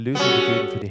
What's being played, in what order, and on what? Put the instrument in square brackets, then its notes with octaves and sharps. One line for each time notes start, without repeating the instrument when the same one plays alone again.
[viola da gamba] G3 F#4 A4 [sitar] B3 C#4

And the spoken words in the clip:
Lösung gegeben für die